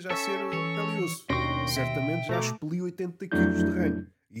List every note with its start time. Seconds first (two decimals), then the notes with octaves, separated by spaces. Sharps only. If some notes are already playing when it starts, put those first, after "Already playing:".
0.10 C#4 A4 E5 C#6 E6
0.53 E3 C#5
1.30 D#2 B2 C#4 D4 G5 C6 C#6 A#6
1.77 E5
2.29 B2 A3 A#5 D6
3.32 F2 F#3 A3 D4 E4 G6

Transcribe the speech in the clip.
já ser pele e osso. Certamente já expeli 80 quilos de ranho. E